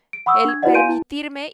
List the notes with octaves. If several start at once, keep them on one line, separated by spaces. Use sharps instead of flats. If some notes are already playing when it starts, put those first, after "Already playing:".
D7
F#5 B5 C#6 D#6 E6
D4 G#6
E4 F#4 B4 D5 D#5 F#5
F5 G#5 C6 G6 D7 D#7
E4